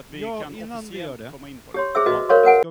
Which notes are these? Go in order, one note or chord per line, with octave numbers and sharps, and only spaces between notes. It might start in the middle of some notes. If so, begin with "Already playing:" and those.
G4 C#5 C6
G#4 C5 E5 E6
F#4 B4 D#5
A#4 C5 C#5 F5 C6 C#6
A#4 B4 F#5 G#5